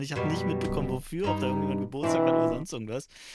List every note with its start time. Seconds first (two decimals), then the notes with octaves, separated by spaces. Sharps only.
0.15 F#2 B2 G3
1.24 G2 D#4
2.03 B2 E3 C4 D4